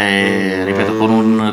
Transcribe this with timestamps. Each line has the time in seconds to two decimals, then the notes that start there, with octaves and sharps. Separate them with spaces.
0.21 A2
0.44 F#2
0.66 G2
0.88 A2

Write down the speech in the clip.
e, ripeto con un